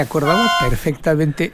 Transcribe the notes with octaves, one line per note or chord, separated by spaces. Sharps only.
F5 F#5 C6